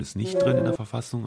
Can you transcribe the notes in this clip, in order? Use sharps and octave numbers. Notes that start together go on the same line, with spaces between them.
F#3
F3 C#5
C5
E3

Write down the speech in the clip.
Ist nicht drin in der Verfassung.